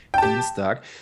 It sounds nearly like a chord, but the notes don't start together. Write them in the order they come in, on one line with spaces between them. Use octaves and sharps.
G5 A5 G4